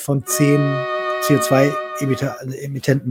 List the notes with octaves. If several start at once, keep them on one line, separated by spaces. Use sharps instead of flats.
F#4 D#5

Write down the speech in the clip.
von 10 CO2-Emittenten